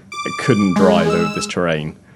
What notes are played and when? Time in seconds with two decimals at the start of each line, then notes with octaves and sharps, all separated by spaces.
0.12 D6
0.76 G#3
1.10 E6